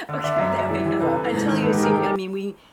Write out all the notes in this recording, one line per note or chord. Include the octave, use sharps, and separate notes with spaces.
D3
D3 D5 E5
F#2
F#2
E3
E3
C3 A4 B4
E3
G#2
D#3
G#2 A4 B4
G4 A4
D#3
G#4 A#4
G4 A4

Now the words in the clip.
Okay. That we knew of until you seen. I mean, we